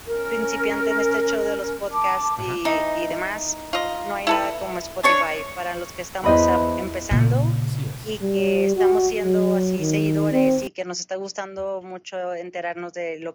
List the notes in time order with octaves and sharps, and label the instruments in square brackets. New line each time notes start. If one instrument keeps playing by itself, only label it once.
[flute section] C#4 A#4
A5 D6
[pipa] E3 [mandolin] D#4
[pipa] F4 D#5
E4 A4 B4
[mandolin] D4 C#5 C#6
[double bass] E2 [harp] C5 D#5 B5
[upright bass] A#2 C#3
[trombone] G3
F#4
F#3
D#3
C4